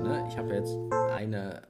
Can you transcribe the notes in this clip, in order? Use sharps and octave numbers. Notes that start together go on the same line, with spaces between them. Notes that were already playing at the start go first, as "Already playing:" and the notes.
Already playing: A#2 F4 A4
A#2
A#2 A4 C5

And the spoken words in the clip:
ne? Ich habe ja jetzt eine,